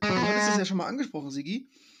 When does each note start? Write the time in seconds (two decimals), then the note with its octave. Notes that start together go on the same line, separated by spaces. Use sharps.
0.03 G#3
0.10 F#3
0.16 B3
0.23 G#3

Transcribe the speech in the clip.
Du hattest es ja schon mal angesprochen, Sigi.